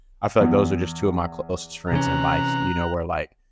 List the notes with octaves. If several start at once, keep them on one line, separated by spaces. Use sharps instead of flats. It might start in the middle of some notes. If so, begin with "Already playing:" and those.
E2
C3 E3 C#4 A#5 F#6